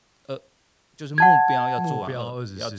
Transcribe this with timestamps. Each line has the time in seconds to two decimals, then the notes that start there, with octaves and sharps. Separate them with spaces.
1.18 F#5 A5 G#6